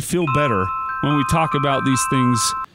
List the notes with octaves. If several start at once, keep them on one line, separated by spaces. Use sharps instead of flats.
D#7
C6 E6 E7
C6
E6
G6
C6 D#6 D#7
C6
D6 E6 D7
G6
C6 E6 E7
C6
E6